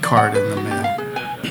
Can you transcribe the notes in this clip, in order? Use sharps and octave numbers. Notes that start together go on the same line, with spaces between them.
D5
F#5
B4
F#4
G4
F5
G#4
G#5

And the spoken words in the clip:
card in the